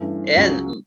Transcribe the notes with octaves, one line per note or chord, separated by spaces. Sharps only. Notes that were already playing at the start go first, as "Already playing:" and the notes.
Already playing: G2 E3 A3 C#4 E4
C#2 C#3 F#3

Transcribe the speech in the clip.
and